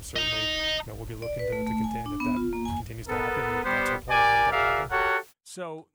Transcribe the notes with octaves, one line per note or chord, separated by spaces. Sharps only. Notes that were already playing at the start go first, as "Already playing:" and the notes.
D#5 A#5
D5
B4
A3
A3
G#5
D4
B3
F4
A#3
G#5
B3 A4 A#4
G3 B3 C5
G4 A#4 D5 G#5
F#4 G#4 A#4 D5 E5 F5
F#4 G4 A4 A#4 C#5 F#5